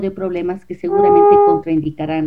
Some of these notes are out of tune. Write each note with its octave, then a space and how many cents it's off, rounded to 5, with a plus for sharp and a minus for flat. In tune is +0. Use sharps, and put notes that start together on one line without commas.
G#4 -30